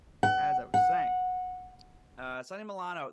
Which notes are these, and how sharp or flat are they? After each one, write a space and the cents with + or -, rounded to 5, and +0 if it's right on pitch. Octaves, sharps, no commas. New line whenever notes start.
F#5 +30
F#5 -15